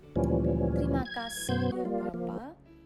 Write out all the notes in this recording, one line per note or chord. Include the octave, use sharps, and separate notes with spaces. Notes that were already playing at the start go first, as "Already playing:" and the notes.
D2 A#2 E3 F3 G3 C#4
G#6
F#2 B2 B3 C5 G6 G#6
B3 F#4
G3 A#3 F4
F3 A#3